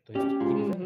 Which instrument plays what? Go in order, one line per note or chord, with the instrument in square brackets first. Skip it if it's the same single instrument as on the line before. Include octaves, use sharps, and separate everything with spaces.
[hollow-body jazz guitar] C#4 [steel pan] G4
[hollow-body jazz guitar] G#3 [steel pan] F4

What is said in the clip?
То есть геймдизайн mm-hmm.